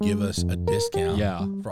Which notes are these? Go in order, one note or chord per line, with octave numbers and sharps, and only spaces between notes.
G#3
F2
A#4
G4
F2
G3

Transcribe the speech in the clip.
give us a discount. Yeah. For